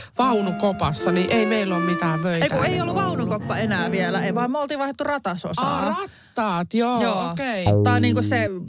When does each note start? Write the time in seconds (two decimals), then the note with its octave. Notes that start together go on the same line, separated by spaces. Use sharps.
0.19 G#3 F5
0.98 F4 A4
1.32 F#4 C#5
1.67 E4 D5
2.51 G2 B2 D#3 E3 A3 D4
3.39 D2 G2 A#2 C#3 A#4
3.77 D3 F3 A#3 B3 A4 D5
7.66 G#2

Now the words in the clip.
vaunukopassa, niin ei meillä ole mitään vöitä Ei kun ei edes ollut vaununkoppa enää vielä, ei, vaan me oltiin vaihdettu ratasosaa. Ah, rattaat, joo, okei. Okay. Tai niinku se